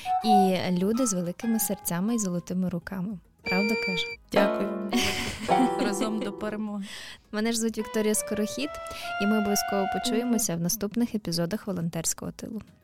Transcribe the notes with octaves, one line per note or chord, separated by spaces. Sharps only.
F#5 G5 A5 E6
F#4 G4 B4 F#5
A5
C4 B5 D#6 E6
G4 G#4 G#5
C5
A#4 D7
A3 C#4 F4 B4 D#5
F#4
E3 F#3 F4 G4 F#5
B4
D5
E5
F5 F6
F#5
B3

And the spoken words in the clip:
і люди з великими серцями і золотими руками. Правда каже? Дякую вам разом до перемоги. Мене ж звуть Вікторія Скорохід, і ми обов'язково почуємося в наступних епізодах волонтерського тилу.